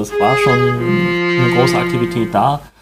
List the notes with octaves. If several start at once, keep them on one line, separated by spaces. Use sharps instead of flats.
G#4
F3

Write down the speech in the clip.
es war schon eine große Aktivität da.